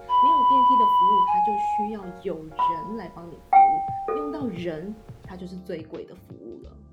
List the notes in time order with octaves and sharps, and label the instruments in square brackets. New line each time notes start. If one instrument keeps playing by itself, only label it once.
[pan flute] B5
G#5
[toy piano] B5
G5
A4